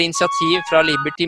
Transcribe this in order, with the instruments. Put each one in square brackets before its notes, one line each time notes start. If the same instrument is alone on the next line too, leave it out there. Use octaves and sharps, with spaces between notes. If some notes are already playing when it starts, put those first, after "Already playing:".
[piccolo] C#6
G#5
A#5
F#6
D#6